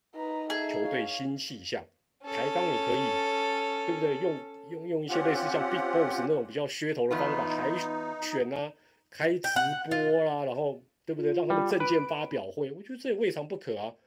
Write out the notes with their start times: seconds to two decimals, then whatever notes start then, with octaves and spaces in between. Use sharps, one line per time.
0.16 D#4 B4 A#5
0.50 G#4 A4 E5
0.82 C#5 F5
2.24 C#4 A4
5.09 C4 C#4 F4 G4 F#5
7.11 E2 B3 D#4 F4
9.44 G5
9.56 F#5
9.91 F4
11.18 F4
11.50 G3
11.80 B4 D7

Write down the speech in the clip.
球队新气象，抬杠也可以，对不对？用用用一些类似像 Big Boss 那种比较噱头的方法，海 选啊。开直播啦，然后对不对？让他们证件发表会，我觉得这也未尝不可啊。